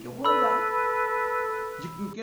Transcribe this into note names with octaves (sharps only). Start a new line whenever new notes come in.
A4 B4 B5 E6